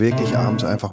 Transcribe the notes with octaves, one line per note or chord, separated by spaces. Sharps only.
C3
A3
D3
B2